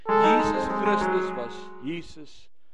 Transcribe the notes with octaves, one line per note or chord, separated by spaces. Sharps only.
G#3 A4
D#4
G#3
C4
G#3
G#3
F#3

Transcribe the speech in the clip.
Jesus Christus was Jesus